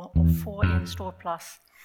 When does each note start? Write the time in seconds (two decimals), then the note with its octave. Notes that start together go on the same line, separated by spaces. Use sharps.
0.16 E2
0.63 F2